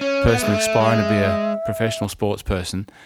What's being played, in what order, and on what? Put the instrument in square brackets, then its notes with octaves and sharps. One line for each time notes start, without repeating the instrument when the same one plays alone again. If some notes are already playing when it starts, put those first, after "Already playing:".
[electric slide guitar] C#4 [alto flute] C#5
[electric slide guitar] B3
[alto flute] F#5
[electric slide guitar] G#3 [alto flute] E5
[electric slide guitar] A3
G#3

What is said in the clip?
person aspiring to be a professional sports person,